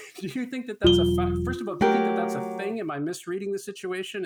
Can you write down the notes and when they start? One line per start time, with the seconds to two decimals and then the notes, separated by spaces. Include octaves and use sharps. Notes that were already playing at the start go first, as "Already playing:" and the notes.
0.84 E1 F#3 F4 G7
1.81 F#3 A3 G4 A#4